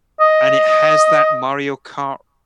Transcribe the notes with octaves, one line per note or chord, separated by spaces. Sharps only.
D#5